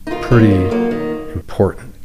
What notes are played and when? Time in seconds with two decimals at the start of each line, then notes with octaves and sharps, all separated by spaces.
0.07 D#4
0.11 D#3 F4
0.31 F#3 A#3
0.51 D#3
0.71 F#3 A#3
0.91 D#3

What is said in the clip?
pretty important.